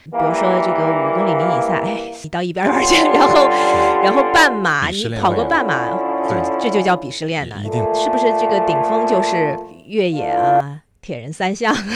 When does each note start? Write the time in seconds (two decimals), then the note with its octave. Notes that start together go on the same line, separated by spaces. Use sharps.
0.13 E3 G3 A#3
2.64 G2 D3 G3 C#4 F4
5.13 D3 F3 C#4 E4
7.63 A#2 F3 A3
10.14 E3 A3 D4 F4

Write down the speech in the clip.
比如说这个五公里迷你赛，哎，你到一边玩去，然后然后半马你跑过半马，就这就叫鄙视链呢？一定是不是这个顶峰就是越野啊，铁人三项，